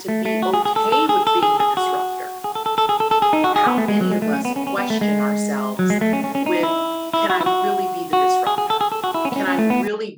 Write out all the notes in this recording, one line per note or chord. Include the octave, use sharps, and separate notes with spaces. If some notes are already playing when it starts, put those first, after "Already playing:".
A3
A3
F#4
G#4
G#4
A4
A4
G#4
A4
G#4
G#4
F#4
G#4
A4
A4
A4
G#4
A4
A4
G#4
D#4
F#4
G#4
B3
A3
G#3
F#3
G#3
A3
C#4
B3
C#4
C#4
B3
A3
G#3
F#3
G#3
A3
C#4
C#4
C#4
D#4
E4
E4
F#4
E4
F#4
F#4
G#4
G#4
A4
G#4
A4
F#4
E4
C#4
B3
C#4
C#4
A3
B3